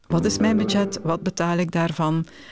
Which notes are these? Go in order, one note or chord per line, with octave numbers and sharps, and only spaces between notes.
E2
G2
G2
A2
G3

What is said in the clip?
Wat is mijn budget? Wat betaal ik daarvan?